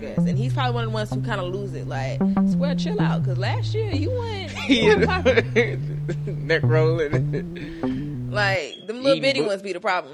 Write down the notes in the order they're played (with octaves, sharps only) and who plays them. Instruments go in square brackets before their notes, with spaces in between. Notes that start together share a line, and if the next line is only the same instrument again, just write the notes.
[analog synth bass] F3
C3
B2
C3
B2
C3
G3
G3
F3
E3
C3
B2
A2
G2
E2
F2
F2
E2
F2
A2
C3
B2
C3
D3
B2
C3
C3
D3
F3
E3
F3
D3
E3
C3
D3
B2